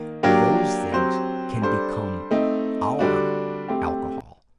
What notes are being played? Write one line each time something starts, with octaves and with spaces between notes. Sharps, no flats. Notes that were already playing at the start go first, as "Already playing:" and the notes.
Already playing: D#3 A#3
F#3 A#3 D4 G4 A#4
F#3 C4 G4 C5
G3 D4 A4 C5
A3 C4 D#4
D3 G3 D4 F#4
A3 C4 G4